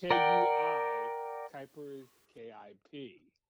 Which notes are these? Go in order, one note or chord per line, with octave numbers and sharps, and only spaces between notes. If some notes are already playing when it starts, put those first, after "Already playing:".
A#4 D5 F#5 G5